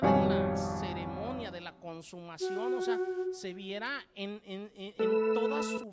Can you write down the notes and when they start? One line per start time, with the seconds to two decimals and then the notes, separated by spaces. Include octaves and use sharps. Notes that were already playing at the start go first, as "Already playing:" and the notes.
0.02 G#1 F2 B2 G3 C#5 G#5
2.40 F#4
4.99 A3 A4 B4 E6